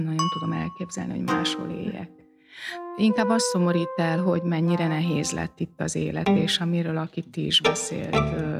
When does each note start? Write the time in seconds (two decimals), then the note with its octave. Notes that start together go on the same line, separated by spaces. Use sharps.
0.19 C#6
1.28 C4 D#4 F#4 A#4 C5
2.71 F4
3.08 B4
3.58 C5
4.66 F3
5.04 C4
6.26 G3
7.65 A4 A#4 D5 G5 G#5
8.13 D2 A3 E5 D6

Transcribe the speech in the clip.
nagyon tudom elképzelni, hogy máshol éljek. Inkább azt szomorít el, hogy mennyire nehéz lett itt az élet, és amiről akit ti is beszélt.